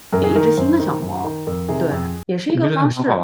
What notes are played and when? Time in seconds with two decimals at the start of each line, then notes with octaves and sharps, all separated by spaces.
0.13 F#2 A#4
0.24 G#4
0.35 D#3 A#4
0.57 F#2 C5
0.79 D#3
1.02 F#2
1.24 D#3
1.47 F2 A#4
1.68 C3 D#3 G#4
1.91 F2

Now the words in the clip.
给一只新的小猫，对，也是一个方式，